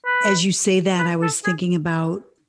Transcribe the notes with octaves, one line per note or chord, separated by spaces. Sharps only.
B4
B4
A4
G#4